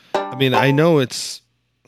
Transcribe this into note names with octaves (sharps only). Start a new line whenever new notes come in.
G3 D4
C5 F#5 A5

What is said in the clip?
i mean i know it's